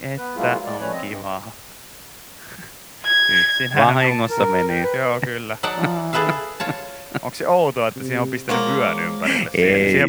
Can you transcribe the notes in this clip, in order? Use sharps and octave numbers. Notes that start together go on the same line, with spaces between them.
B3 B4
F#3 G#3 A#3 E4 F4 G#4
G#3 D5
F3 G3 A3 C#4 B4 C#5
C4 D#5
G2
G#6
A5
A#4
G5
B4
F#3 D#4 D5 F#5 A5
E4 G#4 A4 B4 E5 F5
F4 C#5 A5
C3
F3 F#3 G#3 A#3
E1